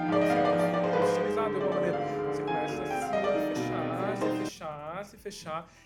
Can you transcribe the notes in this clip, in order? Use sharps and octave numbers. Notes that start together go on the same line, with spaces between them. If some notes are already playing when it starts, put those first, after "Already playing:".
Already playing: F3 B3 D#4 F5 G5
G#2 D5
D#5
B3 F5
D5
F3
D5
D#4 D5
C5
G#2 B4
C5
G#3 C5
D3
C4 D5
D5
D2
F5
G#3
D3
C4 G#5
D2
C4 G5
F5
G3 D#5
D5
D#4
B2
C4
G3
D#4 C5